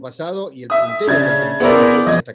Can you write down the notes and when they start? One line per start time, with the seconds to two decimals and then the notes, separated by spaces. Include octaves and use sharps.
0.70 E5 D#6
1.07 C#3 D4 E5 G#6 A6
1.60 B3 E4 G#4 A#4 C5 D5
2.07 F3 D#5 G#6